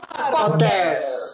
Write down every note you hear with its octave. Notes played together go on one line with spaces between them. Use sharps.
D#3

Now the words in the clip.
Podcast.